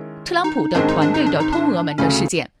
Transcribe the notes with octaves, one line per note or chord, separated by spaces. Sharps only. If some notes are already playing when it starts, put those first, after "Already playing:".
Already playing: D#3 G#3 C#4 E4
D#4
G#2 D#3 G#3 C4 D4
D#4
D4
D#4
D4
D#4
D4
D2 C#3 F#3 A3 C#4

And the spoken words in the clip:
特朗普的团队的通俄门的事件。